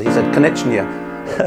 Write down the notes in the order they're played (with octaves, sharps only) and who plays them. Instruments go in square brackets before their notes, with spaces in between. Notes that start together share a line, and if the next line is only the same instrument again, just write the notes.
[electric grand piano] C#3 F3 A#3 D4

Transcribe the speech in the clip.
He said, Konečně,